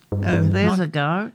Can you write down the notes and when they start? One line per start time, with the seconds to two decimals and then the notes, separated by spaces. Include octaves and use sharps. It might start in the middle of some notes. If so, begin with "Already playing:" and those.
0.12 G2
0.33 G2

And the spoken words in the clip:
uh, There's not- a go.